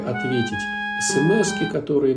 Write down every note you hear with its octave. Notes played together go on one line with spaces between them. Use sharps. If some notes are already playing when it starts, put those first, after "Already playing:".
Already playing: G#3
F#5
G5
G#5
G3
G#3 G5